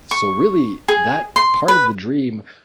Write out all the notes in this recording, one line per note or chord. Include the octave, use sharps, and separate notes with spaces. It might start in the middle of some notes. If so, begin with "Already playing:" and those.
C#6
G#4
C6
B4